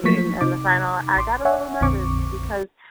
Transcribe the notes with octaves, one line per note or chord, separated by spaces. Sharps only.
F3 F#3 A3 A#3 C#6 B6
C3 D#4 D6
A1 C6 D6
C#5 E5 F#5 G#5
A#1 F2 D3 C4 C#6 D6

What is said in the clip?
mean- and, and the final. I got a little nervous because